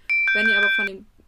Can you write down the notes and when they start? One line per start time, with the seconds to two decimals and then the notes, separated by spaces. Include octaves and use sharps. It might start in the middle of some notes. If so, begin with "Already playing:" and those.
0.10 D7
0.28 G6
0.46 G6
0.63 G6